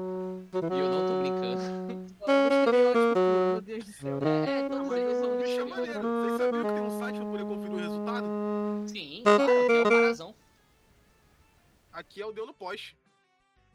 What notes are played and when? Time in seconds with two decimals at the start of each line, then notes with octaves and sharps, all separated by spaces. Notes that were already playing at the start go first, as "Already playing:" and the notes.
Already playing: F#3
0.54 F#3
0.62 E3
0.70 F#3
2.28 C#4
2.50 C#4
2.66 A#3
2.72 B3
2.94 A#3
3.15 F#3
4.02 C#3
4.21 C#3
4.24 D#3
4.46 C#4
4.69 C#4
4.90 B3
5.77 B3
5.86 A#3
5.94 G#3
6.03 A#3
6.39 B3
6.52 A#3
6.63 G#3
9.26 G#3
9.38 C#4
9.47 B3
9.69 A#3
9.85 G#3
9.90 A#3